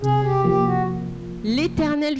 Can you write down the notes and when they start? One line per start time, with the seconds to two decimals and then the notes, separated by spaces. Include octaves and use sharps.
0.02 C3 G#4
0.24 G4
0.44 F3 A#3 G4
0.66 F#4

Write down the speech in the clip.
L'Éternel